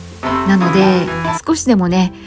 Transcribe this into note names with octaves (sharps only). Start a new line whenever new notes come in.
C3 A3 C4 B5 C6 E6
C#3 E3 F#3 E4 D#6
G2 F#3 G5 A5 B5
E3
E4 A5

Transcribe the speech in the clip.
なので少しでもね